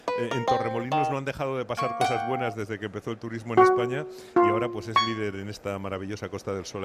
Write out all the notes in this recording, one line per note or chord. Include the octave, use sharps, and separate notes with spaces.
B4
A#4
C4
D#3
A#3 C#6
F#5 G5
F#4
F4
C#6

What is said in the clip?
eh, en Torremolinos no han dejado de pasar cosas buenas desde que empezó el turismo en España y ahora pues es líder en esta maravillosa Costa del Sol.